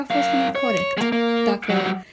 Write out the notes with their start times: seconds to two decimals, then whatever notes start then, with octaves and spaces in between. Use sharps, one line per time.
0.11 F#2 F5
0.56 C#5
0.98 G#3 A#3
1.12 A#3
1.70 F#3 G3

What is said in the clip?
a fost unul corect. Dacă